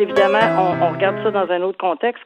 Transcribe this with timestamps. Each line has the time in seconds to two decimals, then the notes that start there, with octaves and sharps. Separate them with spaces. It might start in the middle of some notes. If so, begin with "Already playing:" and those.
Already playing: G#3
0.09 C4
0.16 C#5
0.41 E3 E5
0.72 C3
1.04 G#3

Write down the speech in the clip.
Évidemment, on, regarde ça dans un autre contexte.